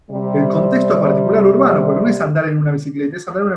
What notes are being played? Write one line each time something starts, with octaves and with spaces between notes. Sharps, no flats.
C3 G3